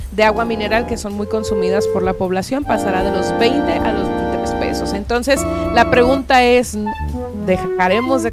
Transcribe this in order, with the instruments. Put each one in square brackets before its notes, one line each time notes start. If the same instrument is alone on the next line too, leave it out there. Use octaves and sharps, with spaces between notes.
[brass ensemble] A#1 D#2 B2 F3 B4 G#5
A4 C5
[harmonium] F2 G#2 A#3 D4 G5
[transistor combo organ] F2 D4 E4 E5 C#6
[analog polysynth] A5
D2
B3
G#3
F#4
C6
E4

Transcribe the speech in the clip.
de agua mineral que son muy consumidas por la población pasará de los 20 a los 23 pesos. Entonces, la pregunta es, ¿dejaremos de